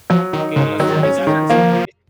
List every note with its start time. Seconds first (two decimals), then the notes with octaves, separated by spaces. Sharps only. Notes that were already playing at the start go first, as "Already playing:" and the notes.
0.10 F3 F#3
0.33 D#3 D#4
0.56 G#2 C#3
0.80 D#3 F#3
1.03 C#4
1.27 D#3
1.50 F3 A#3